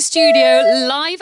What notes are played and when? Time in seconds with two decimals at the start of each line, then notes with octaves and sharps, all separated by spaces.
0.16 E5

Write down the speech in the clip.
studio live